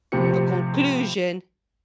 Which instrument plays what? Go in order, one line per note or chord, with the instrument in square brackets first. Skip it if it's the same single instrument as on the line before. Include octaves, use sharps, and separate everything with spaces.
[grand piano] A2 C3 F3 G4 C#7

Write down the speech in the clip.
the conclusion,